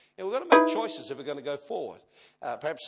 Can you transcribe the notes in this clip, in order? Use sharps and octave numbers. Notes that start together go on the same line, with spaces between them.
D#4 E4 B4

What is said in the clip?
And we've got to make choices if we're going to go forward. Uh, perhaps